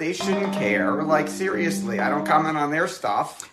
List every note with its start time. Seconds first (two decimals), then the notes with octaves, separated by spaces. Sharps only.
0.20 G3 F4
0.32 D#4
0.44 D4
0.56 D#4
0.65 D4
1.09 F4
1.54 G3
1.99 D#4 F4
2.28 G4